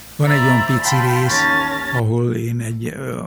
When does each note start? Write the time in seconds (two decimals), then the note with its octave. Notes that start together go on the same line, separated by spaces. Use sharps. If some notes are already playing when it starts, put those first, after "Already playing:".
0.22 C5 D5 E5 A#5 B5
0.82 F5 G5 A5 B5 C6
1.27 D#2 C#4 A5 F6 A6 A#6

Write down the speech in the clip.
Van egy olyan pici rész, ahol én egy,